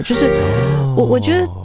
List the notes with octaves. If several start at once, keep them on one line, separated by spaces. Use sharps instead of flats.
D2 F3 G4 A#4 C#5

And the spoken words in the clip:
就是我我觉得